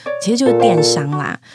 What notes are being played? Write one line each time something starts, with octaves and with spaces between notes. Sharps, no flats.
C#5 D5
A#2 A4
C5 F5 G5
A4
F#4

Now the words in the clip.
其实就是电商啦。